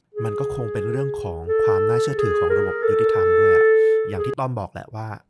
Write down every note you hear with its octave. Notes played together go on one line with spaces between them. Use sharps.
G#4
A4
G#4
A#4
A4
G#4